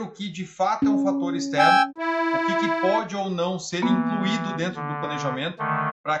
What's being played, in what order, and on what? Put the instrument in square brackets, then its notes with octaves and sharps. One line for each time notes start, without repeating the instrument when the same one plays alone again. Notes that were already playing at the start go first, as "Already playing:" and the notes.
[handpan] C#4
[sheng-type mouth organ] G5 G#5 E6
[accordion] E4
[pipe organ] E3 [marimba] A#3 B3
[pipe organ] D3
D3 D#3 A3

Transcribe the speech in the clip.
o que de fato é um fator externo, o que, que pode ou não ser incluído dentro do planejamento para